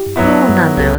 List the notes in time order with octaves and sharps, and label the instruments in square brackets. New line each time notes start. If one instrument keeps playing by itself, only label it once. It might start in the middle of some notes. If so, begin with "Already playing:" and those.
[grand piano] F#3 B3 E4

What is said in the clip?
そうなのよ。